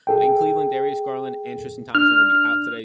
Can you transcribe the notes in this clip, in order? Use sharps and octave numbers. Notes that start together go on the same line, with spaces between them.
G#4 A4 G5
D4 F6